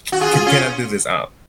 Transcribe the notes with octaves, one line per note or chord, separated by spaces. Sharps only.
F#4
F4 G#4
F4 G#4
C#4 F4